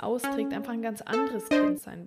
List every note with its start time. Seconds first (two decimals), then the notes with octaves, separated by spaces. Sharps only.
0.24 C#4
1.13 A4
1.51 D4 C5 D#5